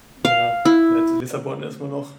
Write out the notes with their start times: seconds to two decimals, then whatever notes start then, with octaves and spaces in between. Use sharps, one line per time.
0.25 F5
0.65 E4